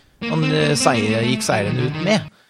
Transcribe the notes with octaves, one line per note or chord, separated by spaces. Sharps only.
A#3
C4
A#3
C4
A#3
A3
A3
F#3
D#3
D3
D#3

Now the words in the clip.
han seie, gikk seirende ut med.